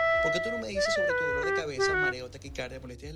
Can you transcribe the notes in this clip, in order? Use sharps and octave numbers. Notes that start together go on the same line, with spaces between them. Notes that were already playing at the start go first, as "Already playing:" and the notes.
Already playing: E5
D5
E5
D5
B4
G4
G4
F#4